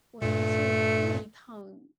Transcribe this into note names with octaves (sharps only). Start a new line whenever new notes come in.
G2 A#2 A3